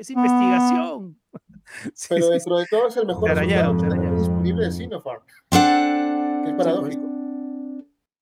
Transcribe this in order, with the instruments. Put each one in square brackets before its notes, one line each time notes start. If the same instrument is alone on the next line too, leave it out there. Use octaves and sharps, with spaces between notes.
[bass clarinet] B3
[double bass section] F2 G#2
[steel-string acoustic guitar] C4 D4 A4 F#5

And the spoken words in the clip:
Es investigación. pero dentro de todo es el mejor resultado que disponible de Sinopharm, que es pues. paradójico.